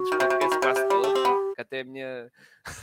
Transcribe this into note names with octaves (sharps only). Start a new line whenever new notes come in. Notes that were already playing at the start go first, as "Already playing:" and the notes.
Already playing: F#4
D#3
C3
C3
E3
D#3
C3 G4
C3
G3
A3
C4
B3